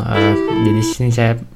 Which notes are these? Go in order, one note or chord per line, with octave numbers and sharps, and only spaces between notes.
E4 A4
G4
G4 A4
E4